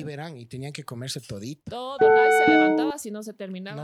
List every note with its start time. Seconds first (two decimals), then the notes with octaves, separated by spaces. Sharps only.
2.01 A4 F#5
2.48 D#4